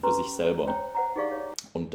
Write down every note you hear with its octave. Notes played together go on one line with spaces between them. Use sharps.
C#4 G4 B4 A#5 C6
C5 C#5 G5 A#5
C5 F#5 A#5
D#4 G4 G#4 D5 F5 C#6
C#5